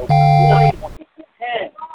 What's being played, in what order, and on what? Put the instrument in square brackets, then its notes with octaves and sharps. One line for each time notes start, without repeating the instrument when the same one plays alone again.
[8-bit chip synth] D3 F5 G5